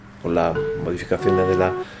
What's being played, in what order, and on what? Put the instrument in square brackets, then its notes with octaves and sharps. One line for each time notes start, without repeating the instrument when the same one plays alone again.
[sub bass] D1
[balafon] A4
[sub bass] D3 [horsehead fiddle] F#4